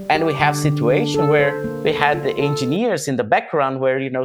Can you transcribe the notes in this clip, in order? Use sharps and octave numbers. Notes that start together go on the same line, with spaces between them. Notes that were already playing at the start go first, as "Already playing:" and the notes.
Already playing: G3
G4
D3
D3
D4
A4
C5
A#3
A4
F4
A4